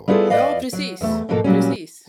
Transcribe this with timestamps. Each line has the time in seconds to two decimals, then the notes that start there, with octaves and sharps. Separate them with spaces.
0.08 G3 B3 E4 F4 G#4 A4
0.30 B4 D5 D#5 F5
0.73 F#3
1.01 E2 A3
1.29 G#2 B2 F3 A#3 A4
1.44 A#2 F#3 G3 C#4